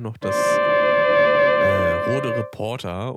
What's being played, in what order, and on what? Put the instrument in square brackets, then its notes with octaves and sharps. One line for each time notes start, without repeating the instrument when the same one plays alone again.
[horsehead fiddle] C5 D5